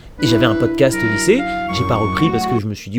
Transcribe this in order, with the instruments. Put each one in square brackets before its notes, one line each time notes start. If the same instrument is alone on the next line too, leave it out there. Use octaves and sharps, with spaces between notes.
[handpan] D4 E4 [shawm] B4
[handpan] F#3 [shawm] A#4
[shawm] F5
[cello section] F#2 [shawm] C#6
[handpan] F#3 A3 [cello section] F#4